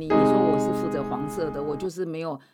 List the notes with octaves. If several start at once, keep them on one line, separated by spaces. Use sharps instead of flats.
C3 G#3 D#4 G#4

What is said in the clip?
你你说我是负责黄色的，我就是没有